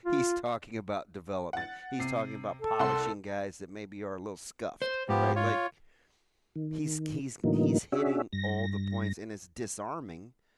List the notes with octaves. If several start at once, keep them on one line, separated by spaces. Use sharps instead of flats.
F4
F#5 A6
C3 C7
A4
C2 F#5 C6
C5
G#2 F3 B3 G4
F4 C#5
D#3
A2 D3 E3 F#3 A#3 D#4
C#4 D4 F#4 G#4 E5
G2 A#6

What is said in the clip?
He's talking about development. He's talking about polishing guys that maybe are a little scuffed, right? Like he's he's he's hitting all the points and it's disarming